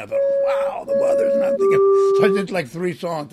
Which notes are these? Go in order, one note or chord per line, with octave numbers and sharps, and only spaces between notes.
C#5
C#5
G4